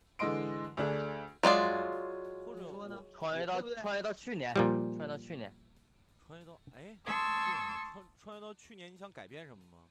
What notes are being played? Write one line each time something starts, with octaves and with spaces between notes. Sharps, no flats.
D3 E3 G#3 D#5 C6 D7
D2 A3 D4 G#4
F#3 G#3 F4 D5
A#2 F3 G3
A5 C6 C#6 D#6 E6 G#6